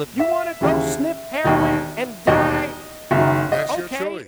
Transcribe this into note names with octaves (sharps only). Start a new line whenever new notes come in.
E5
D#2 C#3 E3
E1 D#2 D#3
E1 D#2 D#3 D#5
F#1 F#2 D#3 E5
D#5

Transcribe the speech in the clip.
If you want to go sniff heroin and die, That's your okay. choice.